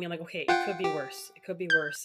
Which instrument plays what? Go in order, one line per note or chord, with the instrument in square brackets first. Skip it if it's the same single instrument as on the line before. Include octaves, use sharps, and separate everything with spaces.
[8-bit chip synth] F4 F#5 G5
G4
[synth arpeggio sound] G6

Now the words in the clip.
me. I'm like, okay, it could be worse. It could be worse,